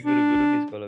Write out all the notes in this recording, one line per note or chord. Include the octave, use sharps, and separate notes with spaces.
D4